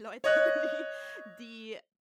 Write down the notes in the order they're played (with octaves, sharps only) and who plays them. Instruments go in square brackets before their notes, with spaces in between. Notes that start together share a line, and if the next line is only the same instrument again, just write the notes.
[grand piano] C#5 D#5 F#6